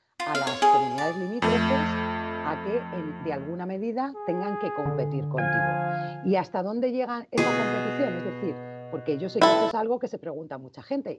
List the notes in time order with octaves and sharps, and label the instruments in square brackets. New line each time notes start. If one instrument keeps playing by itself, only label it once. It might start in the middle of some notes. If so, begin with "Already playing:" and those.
[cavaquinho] F4
F5
C#5
G#4
D5
[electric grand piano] F2 A3
[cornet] G#4
[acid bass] D3
[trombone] F3 [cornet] F5 [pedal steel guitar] G#5
[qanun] B2 G#4
[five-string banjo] E4 A4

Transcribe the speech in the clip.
a las comunidades limítrofes a que de alguna medida tengan que competir contigo. ¿Y hasta dónde llega esa competición? Es decir, porque yo sé que esto es algo que se pregunta mucha gente.